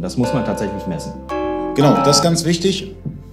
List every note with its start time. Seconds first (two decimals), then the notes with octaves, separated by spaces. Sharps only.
0.23 B4 C5 D5 A5
1.29 D#4 F#4 D5 G#5 C#6
1.81 F5 G5 A#5 E6
1.95 C#5 G#5 A5 E6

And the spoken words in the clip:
Das muss man tatsächlich messen. Genau, das ist ganz wichtig.